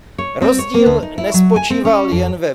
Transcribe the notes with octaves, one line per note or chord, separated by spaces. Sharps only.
C#5
C4
C#5
A#3
D2
D#4
E4
F#3
G#5
C4
C#4
F2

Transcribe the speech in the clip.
Rozdíl nespočíval jen ve